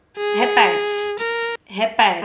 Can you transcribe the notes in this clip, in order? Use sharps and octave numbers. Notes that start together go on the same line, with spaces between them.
G#4
A#4